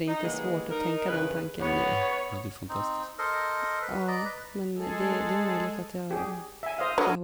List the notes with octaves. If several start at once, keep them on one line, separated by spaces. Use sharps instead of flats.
D#4
C#3 E3 G3 G#3 A#3 B3
D#4 A#4
E2 G2 C#3 B4
B3 C#5
C4 D#4
A4 A#4 C5 D#5
B4
D5 D#5 A#5
B4
G#3 G#4 A4
G4 G#4
E5 G#5
C5 D#5 F5
D3 F#3 A#4 B4 D#5